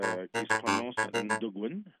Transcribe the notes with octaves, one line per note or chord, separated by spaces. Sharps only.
A2
A#2
A2
G2
A2
A#2
A2